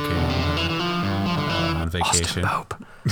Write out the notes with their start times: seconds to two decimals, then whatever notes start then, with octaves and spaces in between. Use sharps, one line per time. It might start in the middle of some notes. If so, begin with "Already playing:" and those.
Already playing: D3
0.16 B2
0.30 C3
0.43 D3
0.57 E3
0.69 E3
0.79 F3
1.03 G2
1.26 F3
1.38 D3
1.49 E3